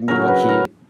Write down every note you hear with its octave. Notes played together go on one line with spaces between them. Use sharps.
C#3 F#3 A#4
B4
A#4